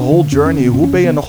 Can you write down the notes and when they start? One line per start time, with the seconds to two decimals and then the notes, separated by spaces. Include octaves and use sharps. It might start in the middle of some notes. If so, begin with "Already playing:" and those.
Already playing: D4
0.12 D3
0.32 F2 C#4
0.46 C#4
0.53 D3
0.60 C4
0.73 F#2 C4
0.84 C#4
0.94 C#3
1.04 B3